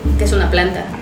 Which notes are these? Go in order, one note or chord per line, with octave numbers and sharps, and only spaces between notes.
C#2 D4